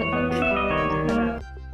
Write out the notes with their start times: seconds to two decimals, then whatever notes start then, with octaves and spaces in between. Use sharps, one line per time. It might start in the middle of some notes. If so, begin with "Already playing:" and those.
Already playing: E3 C#5
0.13 B3
0.31 B3
0.42 E5
0.51 G3
0.56 D#5
0.70 D#3 C#5
0.90 D#3
1.09 A#3